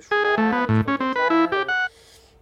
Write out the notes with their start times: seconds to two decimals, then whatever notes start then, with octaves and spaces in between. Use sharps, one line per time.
0.11 G#4
0.25 G#4
0.38 A3
0.52 B3
0.69 A2
0.88 C#4
1.00 C4
1.16 B4
1.30 E4
1.52 G4
1.68 F#5